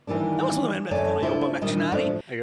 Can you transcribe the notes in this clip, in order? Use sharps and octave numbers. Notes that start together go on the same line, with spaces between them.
D#3 E3 G3 A#3 D4
F#2 A3 C#5 D5 G#5 A5
D4 E4 F4 C5
A#2 D#3 G3 D4 D#4 D#5
A2 F3 A3 D4